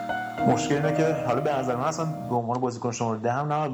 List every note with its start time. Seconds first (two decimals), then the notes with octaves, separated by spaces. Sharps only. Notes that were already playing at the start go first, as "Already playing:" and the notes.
Already playing: A#2 G3 D#4 F5
0.09 F#5
0.38 E2 C3 D#3 F5
0.84 D5
0.96 D#5